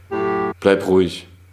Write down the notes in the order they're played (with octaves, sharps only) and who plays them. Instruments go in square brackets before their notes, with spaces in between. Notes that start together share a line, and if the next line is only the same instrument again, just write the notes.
[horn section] A2 F#3 G4